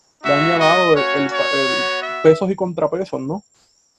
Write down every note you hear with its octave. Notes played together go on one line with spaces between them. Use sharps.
G#3 D#4 F#4 E5
D#5
A#3 C#4 F#4 C#5
C#5
B3 F#4
E5